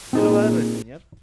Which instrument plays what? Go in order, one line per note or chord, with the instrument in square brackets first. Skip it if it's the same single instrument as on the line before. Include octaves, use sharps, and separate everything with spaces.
[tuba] A#2 [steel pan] C4 D#4 G#4